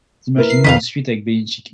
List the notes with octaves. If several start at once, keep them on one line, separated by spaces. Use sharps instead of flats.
E4 A#4 B4
C7
F2 D#3 B4 D#5 F5